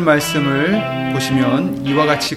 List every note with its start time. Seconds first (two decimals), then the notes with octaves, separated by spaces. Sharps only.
0.20 E3 E4
0.73 C3 C4 E5
1.33 C#4
1.87 G3 A#3 F5